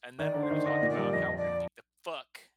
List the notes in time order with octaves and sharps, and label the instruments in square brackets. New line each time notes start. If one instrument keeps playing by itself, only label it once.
[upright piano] D#3 D#4 [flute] D5
[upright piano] D3 D4
[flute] C5
[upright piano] D#3 D#4
[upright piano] D3 D4 [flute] D#5
[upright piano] A#2 A#3
[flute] D5
[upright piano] G2 G3
[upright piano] F2 F3 [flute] D#5
[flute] D5